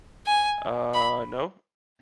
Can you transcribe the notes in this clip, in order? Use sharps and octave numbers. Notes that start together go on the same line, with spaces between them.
G#5
B5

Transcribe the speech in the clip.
Uh, no.